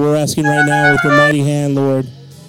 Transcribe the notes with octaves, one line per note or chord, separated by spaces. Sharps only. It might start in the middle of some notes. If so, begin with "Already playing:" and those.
G#5
F#5
G#5
F#5
F5
D5